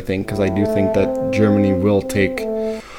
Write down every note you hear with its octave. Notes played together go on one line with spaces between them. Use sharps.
A2
A3
C4
C4
A3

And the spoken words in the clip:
think, because I do think that Germany will take